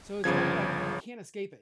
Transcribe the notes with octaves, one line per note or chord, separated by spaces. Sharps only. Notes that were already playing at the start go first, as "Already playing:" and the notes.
G1 C#3 F3 G#6